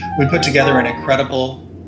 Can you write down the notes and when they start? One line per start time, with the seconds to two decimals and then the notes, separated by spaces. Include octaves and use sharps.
0.03 G#5
0.11 G5
0.19 F5
0.28 D#2 D#5
0.37 G5
0.44 F5
0.59 D#3 A#3 C#4 F5
0.75 G5
0.90 D#2 A#5